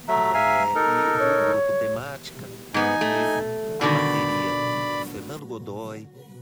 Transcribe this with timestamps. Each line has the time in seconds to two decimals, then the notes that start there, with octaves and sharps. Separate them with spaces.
0.08 F#3 A3 E5 A#5
0.34 E5 F5 G#5
0.75 D#4 A4 A#4
1.19 C#5
2.74 G#2 B3 D#4 G#5
3.01 A3
3.81 B2 D3 D#3 D5 B5